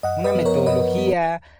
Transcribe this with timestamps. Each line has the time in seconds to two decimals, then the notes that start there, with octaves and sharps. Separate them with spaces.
0.03 F#2 D#5 F#5
0.24 B4 D#5
0.35 F3 B3
0.45 A#4 C#5
0.66 F#2 B4 D#5
0.98 B3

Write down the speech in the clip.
una metodología,